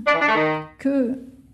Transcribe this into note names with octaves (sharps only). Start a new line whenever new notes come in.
D4
E3
D4
A3
D#3